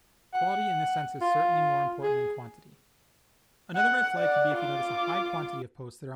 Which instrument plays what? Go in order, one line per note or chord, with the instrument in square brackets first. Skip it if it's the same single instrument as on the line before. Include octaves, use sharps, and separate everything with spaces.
[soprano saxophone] F#5
F4
G#4
[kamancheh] F#5
D5 F#5
F4 D6